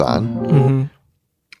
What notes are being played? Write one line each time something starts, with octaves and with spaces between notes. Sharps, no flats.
A#2
F3 G4
G#4